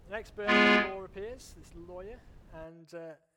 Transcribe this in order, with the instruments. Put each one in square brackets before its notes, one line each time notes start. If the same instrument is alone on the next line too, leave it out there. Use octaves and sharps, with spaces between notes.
[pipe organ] G#3 B3 F4 G#4